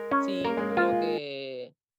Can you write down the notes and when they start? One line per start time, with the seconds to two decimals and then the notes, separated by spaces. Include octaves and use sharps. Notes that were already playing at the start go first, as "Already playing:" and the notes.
Already playing: G#3 A#4
0.11 C#4
0.45 A#3 A#4
0.57 G#3
0.70 A#3
0.77 F4